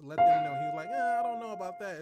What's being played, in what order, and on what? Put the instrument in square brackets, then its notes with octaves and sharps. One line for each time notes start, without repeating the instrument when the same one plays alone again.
[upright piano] F5